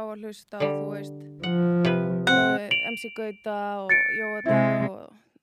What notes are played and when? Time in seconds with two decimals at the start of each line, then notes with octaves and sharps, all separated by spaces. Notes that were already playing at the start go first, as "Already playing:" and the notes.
0.60 D3 G3
1.43 F3 F#5
1.85 C3 B4
2.27 C4 F#5
2.71 D7 F7 F#7
3.89 A6 C#7 D7
4.46 C3 G#3 E4 C5